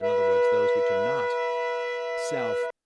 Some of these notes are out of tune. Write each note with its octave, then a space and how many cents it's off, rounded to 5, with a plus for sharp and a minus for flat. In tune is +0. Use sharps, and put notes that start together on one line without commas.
B4 -25 E5 +10